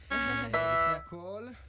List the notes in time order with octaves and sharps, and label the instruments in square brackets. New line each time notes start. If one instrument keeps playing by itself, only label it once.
[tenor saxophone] C#4
[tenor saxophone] E3 [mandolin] E5